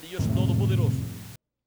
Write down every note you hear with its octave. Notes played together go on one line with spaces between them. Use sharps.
F2 A2 C3 G#3